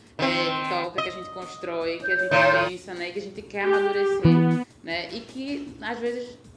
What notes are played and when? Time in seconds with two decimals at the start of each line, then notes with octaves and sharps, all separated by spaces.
0.19 D#3 C4
0.98 D#5
2.02 C#5 G6
2.31 A2 D#3
3.64 G4
4.25 E3 B3